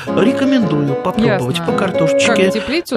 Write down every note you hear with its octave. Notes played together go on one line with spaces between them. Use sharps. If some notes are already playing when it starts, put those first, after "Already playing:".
G#2 F3 G#3 C#4 C#5
C#4 C#5
D4 D5
D#2 D3 F3 G#3
B3 B4
F2 D3 G3
F2 C3 F3 G#3 B3 B4
C#4 C#5
A#2 F3 G#3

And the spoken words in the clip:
рекомендую попробовать Ясно. по картошечке. Как в теплицу,